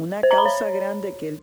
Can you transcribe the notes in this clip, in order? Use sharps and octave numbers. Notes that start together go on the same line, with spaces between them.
C5
A#5
B5
C#5